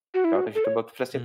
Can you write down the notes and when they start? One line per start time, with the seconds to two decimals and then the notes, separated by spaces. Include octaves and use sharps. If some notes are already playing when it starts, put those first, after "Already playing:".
0.14 F#4
0.24 E4
0.35 F#4
0.55 A4
0.65 C#5